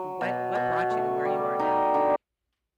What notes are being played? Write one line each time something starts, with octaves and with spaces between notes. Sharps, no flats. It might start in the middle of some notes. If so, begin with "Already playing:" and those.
Already playing: F#3
B2
B2
A3
G3
D#4
D3